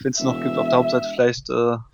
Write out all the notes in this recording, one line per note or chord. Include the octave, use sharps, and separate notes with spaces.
E1 E5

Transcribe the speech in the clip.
wenn es noch gibt, auf der Hauptseite vielleicht äh,